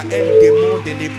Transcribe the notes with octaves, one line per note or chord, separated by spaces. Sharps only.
E4
B4
C#5
A4